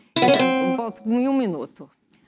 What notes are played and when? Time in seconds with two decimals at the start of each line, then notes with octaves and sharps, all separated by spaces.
0.16 E4
0.22 B3
0.28 C#4
0.34 E4
0.39 C4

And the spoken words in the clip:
Eu já volto em um minuto.